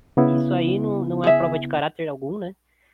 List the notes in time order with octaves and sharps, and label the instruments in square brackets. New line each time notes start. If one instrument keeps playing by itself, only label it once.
[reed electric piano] C#3 B3 E4
[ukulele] G#4 E5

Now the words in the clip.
isso aí não, não é prova de caráter algum, né?